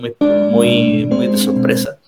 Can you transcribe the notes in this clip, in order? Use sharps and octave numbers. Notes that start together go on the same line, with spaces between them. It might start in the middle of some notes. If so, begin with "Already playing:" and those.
G#3 D4 D5
G#3
B2
B2
G#3 C4 C5
G#3
B2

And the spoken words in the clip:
muy, muy, muy de sorpresa.